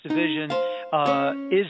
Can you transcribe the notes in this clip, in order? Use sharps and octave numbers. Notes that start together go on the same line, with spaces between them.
D#4
C5 F5
C#4 C#5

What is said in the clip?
division uh, is